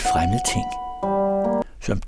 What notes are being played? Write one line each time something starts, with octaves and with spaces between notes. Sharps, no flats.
F#5
B5
G3
A#3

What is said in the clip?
fremmed ting. Som